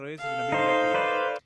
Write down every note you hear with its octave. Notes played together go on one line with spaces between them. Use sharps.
A4 F5
D#4 C5
B4 C5 D5